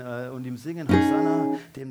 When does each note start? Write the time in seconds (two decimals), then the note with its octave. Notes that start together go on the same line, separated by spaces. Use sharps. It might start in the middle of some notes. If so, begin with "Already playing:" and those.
0.89 C#4 D#4 G#4